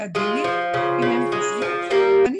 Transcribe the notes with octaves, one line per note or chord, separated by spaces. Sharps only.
G#3 F4
F3
C#3
C#3
G#3
F3
G3 A#3